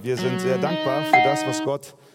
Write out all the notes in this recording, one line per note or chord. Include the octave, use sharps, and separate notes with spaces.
F#3
D#4
D#4 F#5